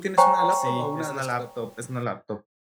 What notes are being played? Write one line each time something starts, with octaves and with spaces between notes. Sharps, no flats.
C5 C#5 G5 G#5 A#5 C#6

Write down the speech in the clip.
tienes una laptop Sí, o una es una laptop, es una laptop.